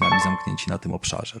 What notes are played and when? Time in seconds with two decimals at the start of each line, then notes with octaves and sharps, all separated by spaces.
0.02 C#6
0.12 A5
0.22 C6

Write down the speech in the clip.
nami zamknięci na tym obszarze,